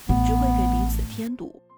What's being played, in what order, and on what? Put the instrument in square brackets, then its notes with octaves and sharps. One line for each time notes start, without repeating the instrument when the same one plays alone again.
[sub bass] A1 [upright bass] A2 [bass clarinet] B3